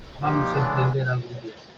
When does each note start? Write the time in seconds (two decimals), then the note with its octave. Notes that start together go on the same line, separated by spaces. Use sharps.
0.21 A#2 F3 A#3 D#4 G4
0.52 C#3 E3 G#3 B3 D4